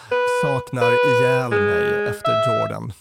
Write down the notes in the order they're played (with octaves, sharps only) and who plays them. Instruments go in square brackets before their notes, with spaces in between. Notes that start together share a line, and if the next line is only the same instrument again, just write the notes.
[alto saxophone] B4
B4
G#3
E5